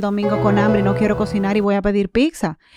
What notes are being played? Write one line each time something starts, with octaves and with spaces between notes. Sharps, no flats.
B2 G#4 C#5
B1 E4 G#4
F#4 B4
B2 G#4 C#5
B1 B4 E5
B2
B1
E2
E3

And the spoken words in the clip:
domingo con hambre y no quiero cocinar y voy a pedir pizza.